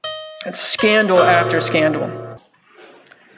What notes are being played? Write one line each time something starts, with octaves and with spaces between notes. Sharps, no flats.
D#5
C5 C#5 B5 C6
D2 A#2 F#3 A#4 C5 D5